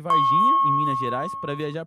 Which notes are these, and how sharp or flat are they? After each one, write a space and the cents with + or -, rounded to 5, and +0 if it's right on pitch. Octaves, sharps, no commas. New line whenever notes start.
C#6 -30